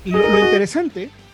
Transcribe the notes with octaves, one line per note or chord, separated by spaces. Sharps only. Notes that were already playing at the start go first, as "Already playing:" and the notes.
G#4 D#5
A#4
G#4
F#4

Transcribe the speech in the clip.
Lo, lo interesante